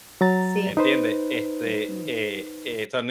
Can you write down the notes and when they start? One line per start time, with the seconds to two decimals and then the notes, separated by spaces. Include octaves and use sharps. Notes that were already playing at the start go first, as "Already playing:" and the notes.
0.21 F#3 A#5 A6
0.77 D#4 B4 C5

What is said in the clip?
Sí. ¿Entiendes? Este, eh, eh,